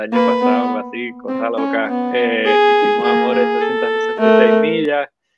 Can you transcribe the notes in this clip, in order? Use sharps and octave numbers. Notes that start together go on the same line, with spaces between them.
A#3 B4
B3
C4
C#4
B3
G#4
A#3 G#4
G#4
A4
A3 A#4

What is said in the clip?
año pasado, así, cosa loca. Eh, hicimos Amor en 266 millas,